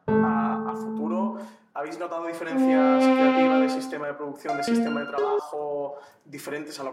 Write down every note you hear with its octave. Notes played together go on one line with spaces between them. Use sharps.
A3
C4
F5
A#3
F6
G#4